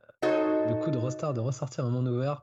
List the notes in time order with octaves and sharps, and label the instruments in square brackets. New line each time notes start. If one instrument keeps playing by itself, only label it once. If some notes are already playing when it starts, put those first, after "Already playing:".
[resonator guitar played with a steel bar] D#4 F#4 A4 C5 C#5 D#5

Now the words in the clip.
le coup de restart, de ressortir un monde ouvert.